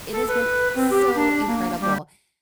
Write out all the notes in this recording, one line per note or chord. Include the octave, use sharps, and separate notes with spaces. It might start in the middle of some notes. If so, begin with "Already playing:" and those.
A4
B4
C4
G4
D4
A#3
G3